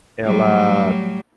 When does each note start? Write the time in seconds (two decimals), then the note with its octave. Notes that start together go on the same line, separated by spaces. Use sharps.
0.25 A2 F#3 G3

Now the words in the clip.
ela,